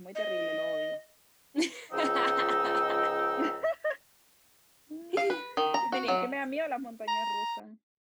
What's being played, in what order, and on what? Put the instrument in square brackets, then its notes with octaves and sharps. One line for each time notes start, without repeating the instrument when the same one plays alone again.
[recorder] D#5
[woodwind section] C#2 F3 D#4 D#5 G5 E6
[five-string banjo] F5
B4
D#3
A#5
F#4
F#3
[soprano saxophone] A#5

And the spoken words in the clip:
muy terrible, lo odio. yo tenía que me da miedo las montañas rusas.